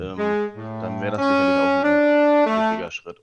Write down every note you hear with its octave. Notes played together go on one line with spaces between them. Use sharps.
G#3
A2
C#4
D4
A3